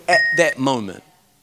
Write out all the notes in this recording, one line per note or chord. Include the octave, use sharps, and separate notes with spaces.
A#6